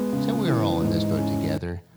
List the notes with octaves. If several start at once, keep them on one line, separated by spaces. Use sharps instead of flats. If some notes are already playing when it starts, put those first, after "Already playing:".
Already playing: G#3 B3
C#3
E3
G#2
C#4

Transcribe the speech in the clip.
So we are all in this boat together.